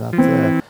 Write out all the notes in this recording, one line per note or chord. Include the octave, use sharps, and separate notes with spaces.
F3
E3 C4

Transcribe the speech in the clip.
Att,